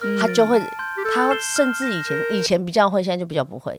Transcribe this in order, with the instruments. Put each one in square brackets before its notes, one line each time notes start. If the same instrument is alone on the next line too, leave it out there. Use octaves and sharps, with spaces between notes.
[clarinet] A#4 [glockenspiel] F6
[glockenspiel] A6 D7
A5
C6 G6
[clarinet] G4
[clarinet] A4 [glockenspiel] G6
[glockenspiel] C7 E7 G7
F6
A#6 E7
[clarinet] A#4 [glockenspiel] G6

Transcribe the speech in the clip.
他就嗯会，他甚至以前以前比较会，现在就比较不会。